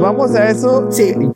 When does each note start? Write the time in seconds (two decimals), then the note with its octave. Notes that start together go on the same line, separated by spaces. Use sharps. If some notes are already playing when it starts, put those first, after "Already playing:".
Already playing: A#2 G#3 B3
0.29 A#2
0.72 G#3 B3
1.16 A#2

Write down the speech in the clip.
vamos a eso, sí.